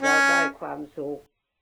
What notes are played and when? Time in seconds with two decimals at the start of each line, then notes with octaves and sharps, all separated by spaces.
0.02 C#4